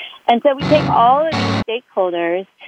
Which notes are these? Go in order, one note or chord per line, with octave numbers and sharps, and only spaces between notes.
E2 C#3 F#3
G#2 F#3 A3 C#4 F#4